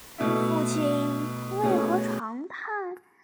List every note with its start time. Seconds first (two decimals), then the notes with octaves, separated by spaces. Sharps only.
0.18 B2 A3 E4
1.63 B2 A3 C#4 G#4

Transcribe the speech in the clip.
：“父亲为何长叹？”